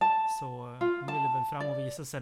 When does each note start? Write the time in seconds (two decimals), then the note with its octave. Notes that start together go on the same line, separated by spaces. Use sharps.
0.01 A5
0.81 F4
1.08 A5
1.60 D5